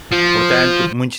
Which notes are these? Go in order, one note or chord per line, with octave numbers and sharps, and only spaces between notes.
F3